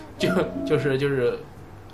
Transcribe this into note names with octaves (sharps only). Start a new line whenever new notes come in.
D#5
F#3 E5
C#4 E4